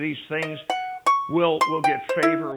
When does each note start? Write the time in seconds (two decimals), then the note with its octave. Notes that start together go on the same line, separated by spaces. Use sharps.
0.42 D#5
0.70 F#5
1.06 C#6
1.61 C6
1.84 G5
2.09 C5
2.23 E4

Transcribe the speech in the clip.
these things, we'll, we'll get favor